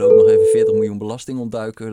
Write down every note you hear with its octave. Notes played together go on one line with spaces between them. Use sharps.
B4
A4